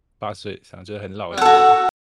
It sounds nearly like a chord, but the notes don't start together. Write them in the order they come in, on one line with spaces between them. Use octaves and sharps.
F#5 A4 F#4